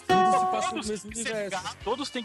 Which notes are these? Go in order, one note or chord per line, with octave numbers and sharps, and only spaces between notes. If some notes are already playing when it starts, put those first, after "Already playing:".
F#4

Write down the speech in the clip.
Tudo se passa no mesmo universo. todos têm